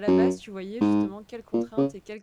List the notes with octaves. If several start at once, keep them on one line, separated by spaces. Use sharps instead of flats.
F#2
G#2
A#2
C#3